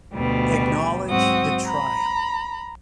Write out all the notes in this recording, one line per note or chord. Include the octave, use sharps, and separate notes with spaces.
D2 B2 G3
G#2 F#3 C4 F#4 D#6
A#5 B5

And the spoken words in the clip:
Acknowledge the trial.